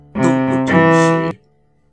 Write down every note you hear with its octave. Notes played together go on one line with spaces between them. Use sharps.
C3
E3